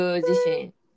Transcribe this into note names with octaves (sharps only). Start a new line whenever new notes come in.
B4